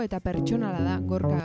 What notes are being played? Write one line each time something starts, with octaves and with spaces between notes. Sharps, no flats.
C#3 E3
F#2
D3